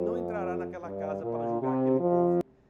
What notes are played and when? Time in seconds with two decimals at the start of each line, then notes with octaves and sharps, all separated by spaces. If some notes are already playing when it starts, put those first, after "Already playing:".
Already playing: F2
0.83 G2
1.22 A#2
1.61 C3
2.00 F2 F3